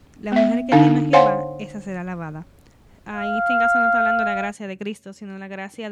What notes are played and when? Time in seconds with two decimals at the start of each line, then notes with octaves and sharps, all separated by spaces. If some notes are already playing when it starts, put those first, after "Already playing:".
0.32 B3 E5
0.72 D3 D4 D#4 F5
1.13 C5 C#5 F5 F#5 G#5 C6
3.15 F5